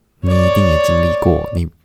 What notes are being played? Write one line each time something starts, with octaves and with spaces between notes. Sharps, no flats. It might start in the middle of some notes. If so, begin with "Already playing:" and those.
C#5 D5